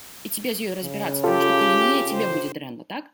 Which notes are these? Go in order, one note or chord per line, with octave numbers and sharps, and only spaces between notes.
C#3
F4 G4 A4
C5